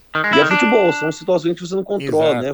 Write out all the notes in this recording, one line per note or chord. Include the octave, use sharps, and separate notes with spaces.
D#3
G#3
E4
D#3
D4